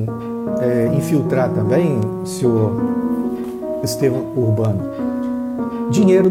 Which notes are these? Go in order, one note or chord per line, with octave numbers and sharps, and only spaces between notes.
A#3
G#3
E3
F#3
F#3
A#3
B3
C#4
E4
F#4
D#4
D#4
E4
D#4
C#4
B3
A#3
F#3